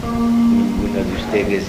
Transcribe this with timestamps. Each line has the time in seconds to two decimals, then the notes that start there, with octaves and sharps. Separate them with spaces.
0.03 A#3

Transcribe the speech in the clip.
Ninguno de ustedes